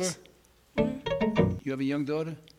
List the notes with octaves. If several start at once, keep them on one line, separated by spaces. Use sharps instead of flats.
A3 D4
A#4 C#5
G#3 A3 A#5
B1 F#2 A#2 B4 A#5 D6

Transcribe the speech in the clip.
place. Mhm. You have a young daughter?